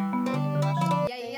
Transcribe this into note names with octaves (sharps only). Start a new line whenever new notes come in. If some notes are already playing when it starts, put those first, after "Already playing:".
Already playing: E3 G3
B3
C4
D3 D4
D3
E4
F3 E4
D4